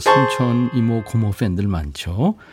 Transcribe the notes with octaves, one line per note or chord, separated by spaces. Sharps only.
G#4 C5 A5 C#6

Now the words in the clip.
삼촌, 이모, 고모 팬들 많죠.